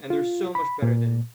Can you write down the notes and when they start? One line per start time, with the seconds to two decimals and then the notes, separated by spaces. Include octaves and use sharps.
0.10 F4
0.55 B5
0.82 A#2